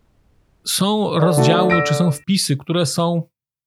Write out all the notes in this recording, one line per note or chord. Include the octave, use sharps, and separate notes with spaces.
D3
D#3 A3 F#4
E6 A#6 D7